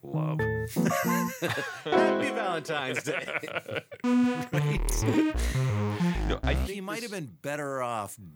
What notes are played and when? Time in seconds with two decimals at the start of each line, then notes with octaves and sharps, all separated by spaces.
0.14 D#3
0.39 D#2 A2 A4 A6
0.76 E3 F#3 A3 B3
0.90 C#5 D#5 F5 C#6 D6
1.05 F3 A#3 A5 C6
1.92 G#3 C4 E4 F#4
4.04 B3
4.53 D3
4.77 D#1
5.02 A2
5.14 D#4
5.34 A#1
5.55 C3
5.70 G#2
6.00 F3
6.15 G#1
6.43 C2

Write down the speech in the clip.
Love. Happy Valentine's Day. Right? No, I he might this- have been better off